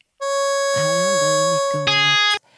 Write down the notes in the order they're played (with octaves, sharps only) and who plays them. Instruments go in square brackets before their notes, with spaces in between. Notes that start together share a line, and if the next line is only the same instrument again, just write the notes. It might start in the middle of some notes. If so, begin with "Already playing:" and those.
[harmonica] C#5
[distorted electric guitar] G#4